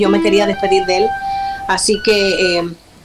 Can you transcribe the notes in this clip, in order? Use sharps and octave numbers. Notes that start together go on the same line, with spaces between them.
E4
G5
F#6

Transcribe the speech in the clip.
yo me quería despedir de él. Así que eh,